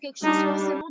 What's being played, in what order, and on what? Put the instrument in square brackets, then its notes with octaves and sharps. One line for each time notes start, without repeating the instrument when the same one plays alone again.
[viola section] G3 D4 D#4